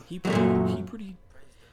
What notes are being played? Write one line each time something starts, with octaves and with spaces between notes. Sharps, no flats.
F#2 A#2 F#3 G3 A3